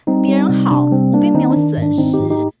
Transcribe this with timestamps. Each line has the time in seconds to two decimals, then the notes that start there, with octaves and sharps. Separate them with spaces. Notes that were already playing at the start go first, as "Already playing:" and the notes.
0.07 G3 C4 D#4
0.28 G3
0.49 C3
0.71 C3 D4
0.92 G3 C4
1.13 A#3 D4
1.35 D#3 C4 D#4
1.50 D4
1.56 D#3
1.77 G#2
1.82 D4
1.98 D#3 C4 D#4
2.14 D#4 G4
2.20 G#2
2.30 D#4 G4